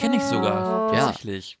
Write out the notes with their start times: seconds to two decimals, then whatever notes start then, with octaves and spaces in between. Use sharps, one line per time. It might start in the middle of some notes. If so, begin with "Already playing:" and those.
Already playing: C#4
0.30 F#3
0.65 A3